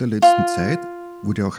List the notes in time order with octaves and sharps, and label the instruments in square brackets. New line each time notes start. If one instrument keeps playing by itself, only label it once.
[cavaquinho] F4